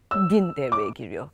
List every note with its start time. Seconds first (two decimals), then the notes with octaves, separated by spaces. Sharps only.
0.11 E6
0.72 D6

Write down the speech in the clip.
din devreye giriyor.